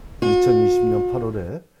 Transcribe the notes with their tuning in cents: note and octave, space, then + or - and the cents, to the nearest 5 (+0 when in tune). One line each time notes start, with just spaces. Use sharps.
F#4 -45